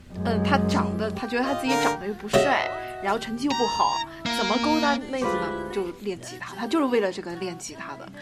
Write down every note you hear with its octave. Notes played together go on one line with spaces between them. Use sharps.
F#2 G#3
F4 D#5
D3 A#4 F5
C#3 F#4 G4 D#5 E5
A#5
A#3
D2 G#3 F4 G4 B4 C5 E5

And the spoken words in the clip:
嗯，他长得，他觉得他自己长得又不帅，然后成绩又不好，怎么勾搭妹子呢？就练吉他，他就是为了这个练吉他的。